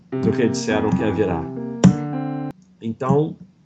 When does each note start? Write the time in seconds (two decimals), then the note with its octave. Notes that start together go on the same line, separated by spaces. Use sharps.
0.12 C3
0.41 A#3
0.70 F2
0.99 E3
1.27 C3
1.56 A#3
1.85 D3
2.13 C4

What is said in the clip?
do que disseram que ia virar. Então,